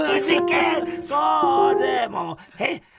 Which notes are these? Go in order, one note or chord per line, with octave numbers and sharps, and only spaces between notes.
G4
F4
E4
F4
G4
G#4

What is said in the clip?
じけそうでもへ